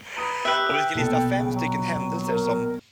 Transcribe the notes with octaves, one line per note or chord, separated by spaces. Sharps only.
B4 A#5 D#6
G4 B4 E5 G5 F#6
A#1 B2 A4
C#3
F#3
A#4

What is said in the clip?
Och vi ska lista fem stycken händelser som,